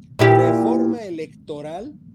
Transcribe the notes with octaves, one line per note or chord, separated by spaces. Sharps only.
A#2 E4 G4